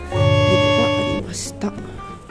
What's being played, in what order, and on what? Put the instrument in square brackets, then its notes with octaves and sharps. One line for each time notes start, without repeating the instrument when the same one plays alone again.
[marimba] G2 A#2 D3 [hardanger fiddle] D4 C#5